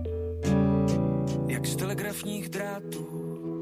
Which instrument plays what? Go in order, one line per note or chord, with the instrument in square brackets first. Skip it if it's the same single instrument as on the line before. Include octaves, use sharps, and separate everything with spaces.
[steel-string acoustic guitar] C#3 G3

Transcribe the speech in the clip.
Jak z telegrafních drátů